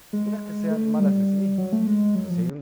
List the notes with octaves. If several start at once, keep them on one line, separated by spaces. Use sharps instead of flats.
G#3
G#3
A3
G3
F#3
A3
G#3
F#3
F3